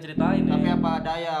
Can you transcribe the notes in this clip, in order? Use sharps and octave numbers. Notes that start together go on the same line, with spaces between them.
E1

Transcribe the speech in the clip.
ceritain Tapi ya. apa daya